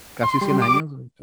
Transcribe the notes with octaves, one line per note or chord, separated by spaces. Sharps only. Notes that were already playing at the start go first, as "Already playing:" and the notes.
C6
G3
D6